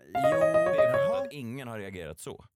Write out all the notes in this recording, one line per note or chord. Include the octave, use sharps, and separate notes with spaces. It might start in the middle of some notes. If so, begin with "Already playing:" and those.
F5
D#5
C#5
D#5
D#5
C#5
D#5
C#5